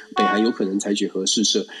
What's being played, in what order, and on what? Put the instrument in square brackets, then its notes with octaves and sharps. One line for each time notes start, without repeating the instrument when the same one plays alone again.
[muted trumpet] F#4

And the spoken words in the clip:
北韩有可能采取核试射。